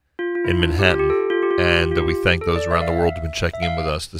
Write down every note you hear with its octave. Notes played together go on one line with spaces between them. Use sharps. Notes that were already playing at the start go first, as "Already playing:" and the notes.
F4
F4
E4
D4
G4
F4
G4
A4
G4
F4
G4
F4
G4
F4
G4
A4
D5
E5
F5
E5
E5
F5